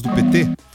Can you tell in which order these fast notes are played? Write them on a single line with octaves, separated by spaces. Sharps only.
A#3 G3 E3 B3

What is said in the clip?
do PT?